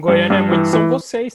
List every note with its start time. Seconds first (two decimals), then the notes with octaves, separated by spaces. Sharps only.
0.08 G2
0.30 G2
0.52 E3
0.73 E3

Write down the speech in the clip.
Goiânia é muito são vocês,